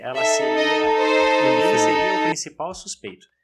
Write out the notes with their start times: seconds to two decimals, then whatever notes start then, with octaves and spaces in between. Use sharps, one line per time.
0.15 D#4 A4 E5
0.57 D#5
0.99 C5